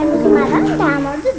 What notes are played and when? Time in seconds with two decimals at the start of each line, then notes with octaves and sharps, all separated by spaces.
0.02 D4
0.13 A#3
0.25 G#4
0.37 A#3
0.48 D#3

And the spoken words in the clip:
امروز اومدم در مورد